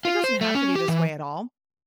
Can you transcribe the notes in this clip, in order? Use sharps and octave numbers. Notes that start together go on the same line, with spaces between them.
F4
C5
A3
C#4
G4
E3